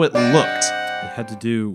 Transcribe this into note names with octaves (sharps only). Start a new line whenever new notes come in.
G3 C4 D4 D5 D#5 F#5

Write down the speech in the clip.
it looked. It had to do.